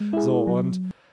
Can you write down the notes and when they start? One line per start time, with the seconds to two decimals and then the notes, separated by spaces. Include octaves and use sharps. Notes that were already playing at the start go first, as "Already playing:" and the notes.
Already playing: G#3
0.13 E4 G#4
0.47 F#3